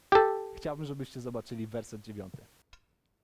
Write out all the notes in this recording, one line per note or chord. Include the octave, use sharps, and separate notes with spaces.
G4 A4